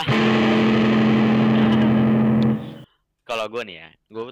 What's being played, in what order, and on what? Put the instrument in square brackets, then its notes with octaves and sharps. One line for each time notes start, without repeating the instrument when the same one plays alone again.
[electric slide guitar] C3 D#3 G#3 A3 F4 A4